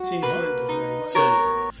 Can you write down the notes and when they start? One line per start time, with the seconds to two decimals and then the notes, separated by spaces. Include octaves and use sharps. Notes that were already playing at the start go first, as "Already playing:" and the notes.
Already playing: F#4
0.22 A#3 B4
0.69 D#4
1.15 B3 A#4 C#5